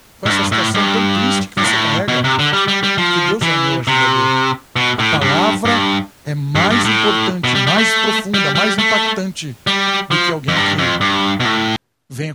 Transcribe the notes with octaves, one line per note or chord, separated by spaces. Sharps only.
A2
G2
A2
G2
G2
A2
B2
C3
D3
G3
G3
G3
F3
E3
C3
B2
A2
G2
G2
G2
G2
A2
B2
G3
G3
A3
G3
G3
A3
G3
F3
F2
G2
F2
G2
B2
A2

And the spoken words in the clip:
com essa situação tão triste que você carrega? Porque Deus é o meu ajudador. A palavra é mais importante, mais profunda, mais impactante do que alguém que venha